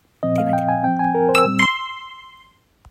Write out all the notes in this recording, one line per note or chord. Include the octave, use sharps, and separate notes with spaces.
A#2 F3 C4 D#5
F5
G5
G#5
F3 C4 G5
G#5
A#4
C5
A#2 G3 C4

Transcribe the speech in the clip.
ではでは。